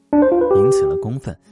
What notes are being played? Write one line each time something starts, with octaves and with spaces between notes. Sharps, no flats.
D4
C5
F4
B4
G4